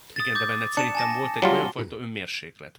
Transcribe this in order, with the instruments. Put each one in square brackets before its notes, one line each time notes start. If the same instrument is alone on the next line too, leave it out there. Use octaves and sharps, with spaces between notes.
[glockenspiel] D#6 A6
D6 G6
[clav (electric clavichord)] D4 [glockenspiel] C#7 E7
[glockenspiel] G#5 A5 A#6
[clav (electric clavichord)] F#3 G3 F4 [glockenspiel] G7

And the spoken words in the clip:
Igen, de benned szerintem volt egy olyan fajta önmérséklet.